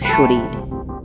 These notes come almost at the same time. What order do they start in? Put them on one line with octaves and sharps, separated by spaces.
B4 A4 A3